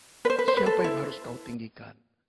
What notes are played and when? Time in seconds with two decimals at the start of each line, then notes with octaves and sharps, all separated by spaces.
0.25 B4
0.30 C5
0.39 B4
0.48 C5
0.57 B4
0.66 A4
0.84 E4